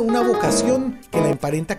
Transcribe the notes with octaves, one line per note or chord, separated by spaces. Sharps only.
G#4
F#4
G#4
G#2 E3 A#3 C#4
E3 G#3 B3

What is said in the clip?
una vocación que la emparenta